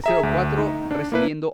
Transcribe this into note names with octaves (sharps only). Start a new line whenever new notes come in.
G#4 E5 A#5
D2
D#4
D4
A#3 E4 B4